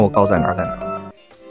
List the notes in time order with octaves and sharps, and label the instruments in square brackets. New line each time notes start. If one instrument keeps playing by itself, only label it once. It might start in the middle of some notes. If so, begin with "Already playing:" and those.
Already playing: [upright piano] D3
[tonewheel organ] D#5
E5
[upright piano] F#3 [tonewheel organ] F5
[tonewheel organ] E5
[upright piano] G2 [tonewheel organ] E5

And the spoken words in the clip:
我告诉在哪儿在哪儿。